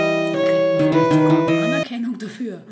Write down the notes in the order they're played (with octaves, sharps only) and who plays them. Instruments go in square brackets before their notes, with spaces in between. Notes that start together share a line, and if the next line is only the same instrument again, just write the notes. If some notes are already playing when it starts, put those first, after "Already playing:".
Already playing: [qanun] E3 G3 [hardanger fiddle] D#5
[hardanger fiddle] C#5
[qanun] D#3
[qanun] E3 [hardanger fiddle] B4
[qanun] D#3
[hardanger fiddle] B4
[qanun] E3
[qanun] E3 [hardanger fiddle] D#5